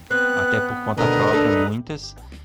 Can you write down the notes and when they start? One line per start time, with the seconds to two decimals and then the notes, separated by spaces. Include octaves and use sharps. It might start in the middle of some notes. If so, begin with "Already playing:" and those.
0.11 B3 C4 B4 F#6
0.98 D#2 B2 D3 A#4 B4 D#5 A#5
1.33 A3 D4 A4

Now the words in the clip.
até por conta própria, muitas.